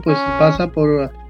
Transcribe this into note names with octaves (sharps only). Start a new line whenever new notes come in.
C#4